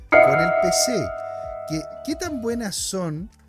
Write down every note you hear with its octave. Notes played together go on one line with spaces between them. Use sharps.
D#5 E5 F#5 F6 C7 C#7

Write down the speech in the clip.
con el PC que qué tan buenas son